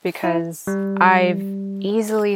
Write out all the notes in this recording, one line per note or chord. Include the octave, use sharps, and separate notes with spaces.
E4
G3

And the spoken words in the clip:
because I've easily